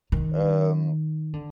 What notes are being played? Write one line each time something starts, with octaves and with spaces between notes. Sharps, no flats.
D#3
D3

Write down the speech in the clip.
um,